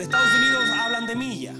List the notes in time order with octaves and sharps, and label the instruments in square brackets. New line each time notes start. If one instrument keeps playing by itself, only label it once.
[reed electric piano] F6 [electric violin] A#6